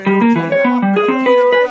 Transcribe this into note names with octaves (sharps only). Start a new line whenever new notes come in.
G3
A#3
E3
C#5
B3
G3
G#4
C4
B4
B4